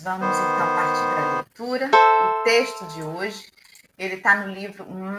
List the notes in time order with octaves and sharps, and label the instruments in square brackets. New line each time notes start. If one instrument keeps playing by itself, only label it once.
[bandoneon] D#3 B3 C5
[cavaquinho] A4 C5 E5